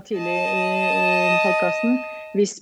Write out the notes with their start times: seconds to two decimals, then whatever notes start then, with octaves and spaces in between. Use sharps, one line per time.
0.16 D#5 A5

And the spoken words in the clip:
tidlig i, i podkasten, hvis